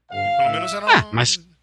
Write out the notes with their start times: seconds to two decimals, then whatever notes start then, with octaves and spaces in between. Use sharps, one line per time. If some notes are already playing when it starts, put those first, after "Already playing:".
0.11 G2 D3 F5
0.44 A2 E3 E5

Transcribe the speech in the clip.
E pelo menos era. Ah, mas-